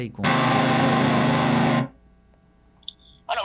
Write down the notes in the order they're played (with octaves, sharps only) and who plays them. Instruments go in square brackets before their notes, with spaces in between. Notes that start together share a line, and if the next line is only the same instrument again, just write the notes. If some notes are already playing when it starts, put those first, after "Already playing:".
[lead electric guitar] D#2 C3